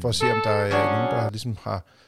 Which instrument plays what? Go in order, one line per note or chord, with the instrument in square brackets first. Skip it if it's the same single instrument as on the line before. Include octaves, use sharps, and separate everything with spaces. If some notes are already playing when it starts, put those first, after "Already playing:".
[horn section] A4
[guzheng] F#3 D4 G#4 [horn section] C#4